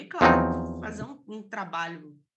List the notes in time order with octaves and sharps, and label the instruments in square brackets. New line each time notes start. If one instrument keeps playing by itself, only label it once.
[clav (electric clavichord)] E2 F3 F#3 C4 D#4